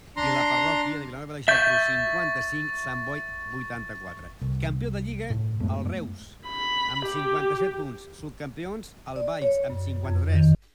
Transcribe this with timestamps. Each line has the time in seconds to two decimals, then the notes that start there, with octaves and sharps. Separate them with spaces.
0.17 D4 A#5 C6
1.48 E5 C#6 G6 A6
4.41 C2
5.30 A2
5.60 F#2 G#3 A3 B3
6.47 B5
7.06 G4
9.16 D5
9.42 C#5
9.70 F#2
10.05 F2
10.32 D#3